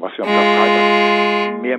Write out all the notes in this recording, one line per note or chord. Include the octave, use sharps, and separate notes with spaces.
G#3 F4